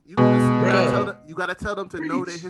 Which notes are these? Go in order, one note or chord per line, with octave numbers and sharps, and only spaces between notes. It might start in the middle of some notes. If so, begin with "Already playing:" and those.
B2 G#3